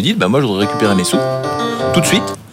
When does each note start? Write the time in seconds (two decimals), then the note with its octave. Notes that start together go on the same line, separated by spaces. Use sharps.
0.62 D3
0.85 F4
1.12 C3
1.44 D3
1.59 A#3
1.80 C3
2.05 G2